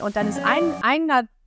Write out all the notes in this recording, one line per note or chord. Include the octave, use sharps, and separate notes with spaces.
F2
C#4
D5
F#2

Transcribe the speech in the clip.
Und dann ist ein, einer